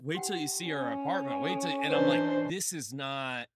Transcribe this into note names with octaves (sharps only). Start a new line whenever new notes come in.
G4 F#5 G5
C#4
A4 G#5
E3 D4 D#4 B4 C5 D5 A#5